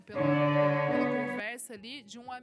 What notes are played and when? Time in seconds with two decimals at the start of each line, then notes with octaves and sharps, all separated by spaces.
0.15 D3 C#5
0.34 D5
0.46 D5
0.53 C#5
0.92 B3